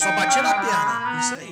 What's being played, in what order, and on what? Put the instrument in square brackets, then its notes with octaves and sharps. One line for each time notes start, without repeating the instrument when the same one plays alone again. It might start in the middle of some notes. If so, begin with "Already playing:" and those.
Already playing: [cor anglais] D#4 [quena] G5
[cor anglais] C#4
B3
G#3
G3
[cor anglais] G#3 [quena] B5
[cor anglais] A#3 [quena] B5
[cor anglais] A#3
[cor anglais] B3 [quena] A#5
[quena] A#5